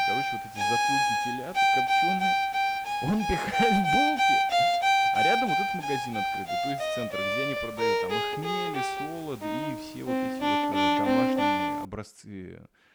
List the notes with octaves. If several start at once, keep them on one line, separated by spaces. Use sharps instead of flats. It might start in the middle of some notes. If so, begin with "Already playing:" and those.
Already playing: G5
G#5
G5
G5
G5
G5
G#5
G#5
G5
G5
G5
F5
G5
G5
G5
G#5
G5
F5
D#5
D5
A#4
G#4
G#4
G4
D#4
C4
D4
D4
C4
D4